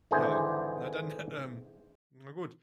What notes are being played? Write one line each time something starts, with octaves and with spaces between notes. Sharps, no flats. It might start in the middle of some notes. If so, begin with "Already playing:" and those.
G#1 D3 E3 D4 G#4 C5